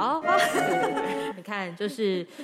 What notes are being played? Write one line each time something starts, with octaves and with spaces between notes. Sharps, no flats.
D#5 F5
C#4 F#5
C#4 A4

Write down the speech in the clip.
哦哦，对对对，你看，就是